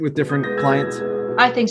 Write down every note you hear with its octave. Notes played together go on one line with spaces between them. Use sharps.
B2
D#6 G6
G#3 B3 G6 A#6
E6 G#6
B2 E6 G#6
G#3 B3
B2